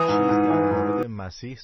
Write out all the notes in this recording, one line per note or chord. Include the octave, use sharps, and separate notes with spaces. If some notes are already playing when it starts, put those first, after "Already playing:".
Already playing: E3 D#6
G#2
G#2
E3
G#2